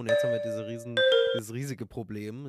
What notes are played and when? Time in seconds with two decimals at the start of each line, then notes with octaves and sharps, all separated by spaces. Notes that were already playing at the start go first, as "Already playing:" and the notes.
0.09 D5
0.97 C5
1.12 A#4